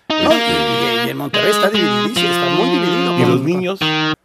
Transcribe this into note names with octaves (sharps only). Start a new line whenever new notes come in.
D#4
A#3
G#3
G#3
F3
D#3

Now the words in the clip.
No, este, y, y- y en Monterrey está divididísimo, está muy dividido. ¿Y con- los con- niños?